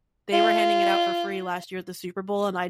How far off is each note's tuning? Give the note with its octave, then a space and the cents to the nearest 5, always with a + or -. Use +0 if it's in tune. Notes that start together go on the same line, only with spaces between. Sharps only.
F4 -20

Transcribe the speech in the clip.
they were handing it out for free last year at the Super Bowl, and I